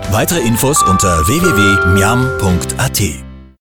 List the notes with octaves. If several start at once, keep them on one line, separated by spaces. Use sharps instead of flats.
D6
G4 F6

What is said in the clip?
Weitere Infos unter www.miam.at.